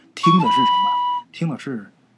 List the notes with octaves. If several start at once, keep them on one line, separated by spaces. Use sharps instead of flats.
C#6
A5
B5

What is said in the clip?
听的是什么？听的是